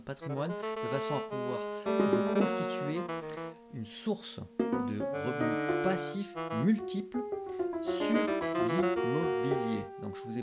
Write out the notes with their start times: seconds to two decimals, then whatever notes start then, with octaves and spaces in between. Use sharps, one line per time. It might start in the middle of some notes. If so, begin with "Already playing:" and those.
0.21 E3
0.29 D3
0.36 D#3
0.49 G#3
0.62 A3
0.76 A3
1.31 G#3
1.86 G3 A3
1.99 G#3
2.13 G#3
2.26 A3
2.35 G3
2.40 F#3 A#3
2.95 F3
3.09 E3
3.22 D#3
3.37 E3
4.59 A#3
4.72 B3
5.00 C#4
5.13 D3
5.40 D#4
5.68 F4
6.36 E3
6.50 E3
6.78 F#4
7.14 G#4
7.32 G4
7.46 F#4
7.59 F4
7.73 E4
7.86 F#3 F4
8.00 G#3 D4
8.13 G#3 D#4
8.27 G3 E4
8.41 E3 E4
8.55 F3 F4
8.68 E3
8.78 F#3 F4
8.96 A#3 F#4
9.23 F#4
9.51 G4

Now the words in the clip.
patrimoine de façon à pouvoir vous constituer une source de revenus passifs multiples sur l'immobilier. Donc je vous ai